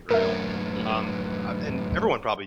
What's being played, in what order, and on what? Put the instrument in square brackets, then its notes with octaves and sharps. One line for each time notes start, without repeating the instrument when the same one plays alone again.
[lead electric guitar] F#2 A2 [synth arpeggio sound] A#4 E5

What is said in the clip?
Grail. Mhm. Um, and everyone probably